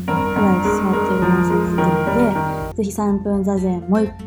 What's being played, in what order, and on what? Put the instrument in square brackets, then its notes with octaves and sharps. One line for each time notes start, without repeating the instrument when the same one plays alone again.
[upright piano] G2 A#4
G2
G#3
G#3 A#4
F3
G#3
D#3 A#4
G3
D#3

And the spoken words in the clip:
ぐらい座ってる音声になってるので ぜひ3分座禅もい